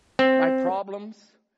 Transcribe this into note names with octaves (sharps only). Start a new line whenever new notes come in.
C4